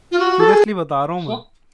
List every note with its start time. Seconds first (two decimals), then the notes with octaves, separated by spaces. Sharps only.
0.11 F4
0.19 F#4
0.39 A4
0.48 G#4